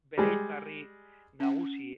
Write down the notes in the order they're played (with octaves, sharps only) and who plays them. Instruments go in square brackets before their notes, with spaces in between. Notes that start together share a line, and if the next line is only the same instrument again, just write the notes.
[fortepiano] G3 G#3
[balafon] C#4 F#5